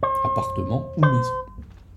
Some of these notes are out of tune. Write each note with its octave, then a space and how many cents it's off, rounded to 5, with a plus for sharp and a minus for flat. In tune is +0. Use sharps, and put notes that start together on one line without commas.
C5 +40
C5 -30